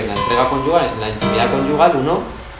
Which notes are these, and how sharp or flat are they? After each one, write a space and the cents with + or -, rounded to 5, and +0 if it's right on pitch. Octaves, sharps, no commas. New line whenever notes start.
D4 +0 B4 +35 C6 +0
D#3 +0 G3 +0 E4 +20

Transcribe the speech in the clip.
En la entrega conyugal, en la intimidad conyugal, uno